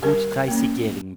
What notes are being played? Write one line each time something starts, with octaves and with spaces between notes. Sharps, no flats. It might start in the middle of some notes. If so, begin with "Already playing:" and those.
G3 G4 A#4
A#3 C#4